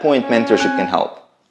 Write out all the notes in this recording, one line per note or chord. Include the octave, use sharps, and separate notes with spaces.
C#4
C4 G#5 F#6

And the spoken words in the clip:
point mentorship can help.